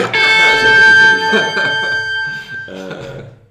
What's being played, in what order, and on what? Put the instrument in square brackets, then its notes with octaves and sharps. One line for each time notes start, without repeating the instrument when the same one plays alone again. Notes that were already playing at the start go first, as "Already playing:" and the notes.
[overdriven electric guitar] A4 [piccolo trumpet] G6